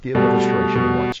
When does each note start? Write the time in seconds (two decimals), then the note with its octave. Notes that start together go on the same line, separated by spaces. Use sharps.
0.15 B2 G3 A3
0.75 B2